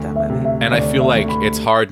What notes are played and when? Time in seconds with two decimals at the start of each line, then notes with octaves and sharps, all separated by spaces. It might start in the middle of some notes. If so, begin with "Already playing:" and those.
Already playing: D2
0.16 E5
0.30 C3
0.45 E5
0.72 D2 D5
1.00 E5
1.15 D2
1.29 B5